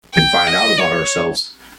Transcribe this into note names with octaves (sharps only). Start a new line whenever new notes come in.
G5
D#5
C#5